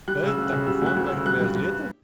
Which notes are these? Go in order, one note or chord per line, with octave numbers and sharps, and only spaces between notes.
G3 F#6
C#3 E6
D2
F#6
C#3
G3 E6
D2 F#6
D2
E6
C#3
G2 F#6
G2
G2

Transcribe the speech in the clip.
Ai, tá com fome? Vai comer as letras?